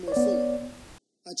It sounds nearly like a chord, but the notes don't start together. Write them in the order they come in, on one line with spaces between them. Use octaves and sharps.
C#5 D5 B3